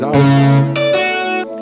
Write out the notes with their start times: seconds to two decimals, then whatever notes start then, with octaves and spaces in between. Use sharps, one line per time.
0.14 C#3
0.77 D5
0.94 F#4